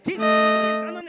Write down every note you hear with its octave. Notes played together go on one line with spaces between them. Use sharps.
A3 D#5